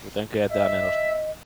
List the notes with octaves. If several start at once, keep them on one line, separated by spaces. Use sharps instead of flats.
D#5 E5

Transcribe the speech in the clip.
Kuten GTA 4.